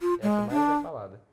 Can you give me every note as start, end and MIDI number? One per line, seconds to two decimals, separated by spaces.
0.01 0.14 65
0.23 0.41 56
0.51 0.74 62